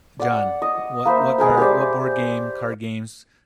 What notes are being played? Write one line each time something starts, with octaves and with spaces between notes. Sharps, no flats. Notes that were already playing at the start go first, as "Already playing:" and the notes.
D5 F#5
D#5
A#3 B4 C5 E5
G#3 G#4 A#4 B4
G4 B4 C5 D5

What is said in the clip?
Jon, what what card, what board game, card games